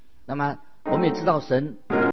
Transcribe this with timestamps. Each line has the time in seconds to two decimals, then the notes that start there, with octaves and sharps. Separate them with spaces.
0.86 F#3 A3 C4 D#4
1.90 B2 G#3 C#4 F4 A#4